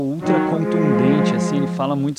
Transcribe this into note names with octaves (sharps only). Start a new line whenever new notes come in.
D#3 F#3
F3 G#3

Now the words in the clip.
ultra contundente, assim, ele fala muito